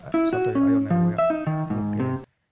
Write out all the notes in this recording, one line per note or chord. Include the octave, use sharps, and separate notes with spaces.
E4
F#4
C#4
F3
E5
D#4
D#3
G#2
C3